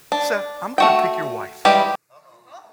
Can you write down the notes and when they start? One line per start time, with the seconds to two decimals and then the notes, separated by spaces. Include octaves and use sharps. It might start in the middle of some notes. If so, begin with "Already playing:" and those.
0.12 D4
0.78 A3 F#4 G5
1.65 E3 G3 G#3 G4